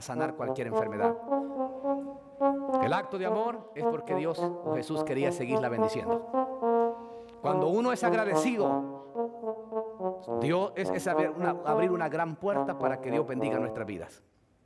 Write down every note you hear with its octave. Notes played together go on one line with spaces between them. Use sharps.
D#3
C3
A3
A#3
C#4
C4
C#4
C#4
C4
A3
A#3
F#3
F3
D#3
D#3
F3
A3
A3
A#3
C4
A#3
F#3
F3
D#3
C#3
A#3
A3
A3
F#3
A#2
F#2
D#3
F3
A3
C#3
C3
A#2
A2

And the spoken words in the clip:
sanar cualquier enfermedad. El acto de amor es porque Dios o Jesús quería seguirla bendiciendo. Cuando uno es agradecido, Dios es, abrir, una, abrir una gran puerta para que Dios bendiga nuestras vidas.